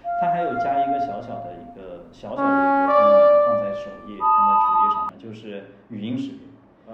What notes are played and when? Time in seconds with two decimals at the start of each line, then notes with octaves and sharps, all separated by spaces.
0.05 F5
2.38 C#4
2.88 D5
4.20 A5 B5 D#6